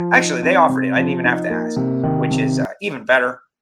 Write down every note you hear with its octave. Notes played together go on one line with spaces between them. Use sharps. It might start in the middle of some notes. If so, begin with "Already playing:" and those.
Already playing: F3
D#4
C4
C3
F3
D#4
A#3
C3
D#3
C3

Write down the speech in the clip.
Actually, they offered it. I didn't even have to ask which is uh, even better.